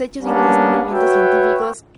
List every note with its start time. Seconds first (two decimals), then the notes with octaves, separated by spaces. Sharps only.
0.22 G3 A#3 B3 C#4 D4
0.91 F#4 B4 C#5 E5 G5